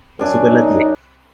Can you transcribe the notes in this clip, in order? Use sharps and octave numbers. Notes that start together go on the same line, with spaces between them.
F#2 D4 G#5
D#4